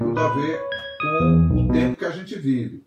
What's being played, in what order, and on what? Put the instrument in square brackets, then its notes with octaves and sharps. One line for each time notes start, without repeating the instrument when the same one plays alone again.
[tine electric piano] A#2
B4
C#5
G#6
D#6
E2
B1
B2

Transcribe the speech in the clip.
tudo a ver com o tempo que a gente vive.